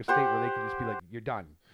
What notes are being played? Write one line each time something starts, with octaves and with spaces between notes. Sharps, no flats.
G4 C5 F#5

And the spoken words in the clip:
a state where they could just be like, "You're done,